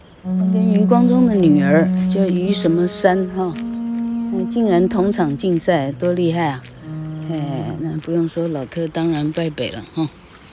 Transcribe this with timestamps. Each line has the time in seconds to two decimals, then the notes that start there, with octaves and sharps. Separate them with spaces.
0.24 F#3
1.33 F#3
2.42 G#3
3.51 A#3
4.60 A#3
5.69 B2
6.78 D#3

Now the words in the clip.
他跟余光中的女儿叫余什么山哈，那竟然同场竞赛，多厉害啊！哎，那不用说，老柯当然败北了哈。